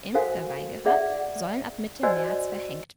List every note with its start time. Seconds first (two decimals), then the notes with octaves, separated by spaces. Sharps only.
0.14 F#4 A4 A#4 C5 F5 G#5
0.86 G#4 D5 E5 F#5
2.03 F#4 C5 D5 D#5 G#5 E6